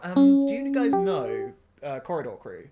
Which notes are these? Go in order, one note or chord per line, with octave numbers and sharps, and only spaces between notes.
C#4
G4